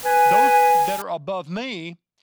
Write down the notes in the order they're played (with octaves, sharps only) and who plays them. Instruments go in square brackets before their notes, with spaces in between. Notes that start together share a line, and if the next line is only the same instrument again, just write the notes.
[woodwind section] B4 G#5